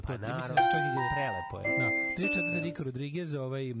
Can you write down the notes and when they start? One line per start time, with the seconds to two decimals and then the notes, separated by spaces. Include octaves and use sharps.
0.57 F4 F5 G5
0.97 A#5 B5
1.65 C4 E4 D5 C7
2.23 D4 E7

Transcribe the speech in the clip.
Pa mislim da se čak i prelepo je. Da, 34. Rico Rodriguez, ovaj